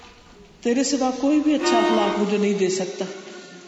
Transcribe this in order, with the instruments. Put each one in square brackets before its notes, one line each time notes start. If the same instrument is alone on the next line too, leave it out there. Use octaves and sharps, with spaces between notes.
[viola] D#4 F#4 [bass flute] F4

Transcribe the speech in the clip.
تیرے سوا کوئی بھی اچھا اخلاق مجھے نہیں دے سکتا۔